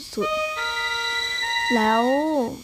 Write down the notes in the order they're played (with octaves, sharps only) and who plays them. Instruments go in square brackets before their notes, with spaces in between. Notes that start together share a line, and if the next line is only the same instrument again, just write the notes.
[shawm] D#5
[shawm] A#4 [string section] B6
[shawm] A#5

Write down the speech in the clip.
สุดๆ แล้ว